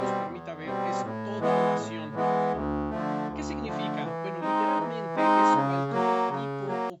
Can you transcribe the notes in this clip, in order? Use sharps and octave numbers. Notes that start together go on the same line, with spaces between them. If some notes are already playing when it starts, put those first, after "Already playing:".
Already playing: B2 G3 C4
E2
B2 G3 C4
A2
E3 G#3 B3
A2
E3 G#3 B3
D2
D3 F3 A3
D2
D3 F3 A3
E3
G#3 C4 D#4
E3
G#3 C4 D#4
C#3
F#3 A#3
C#3
F#3 A#3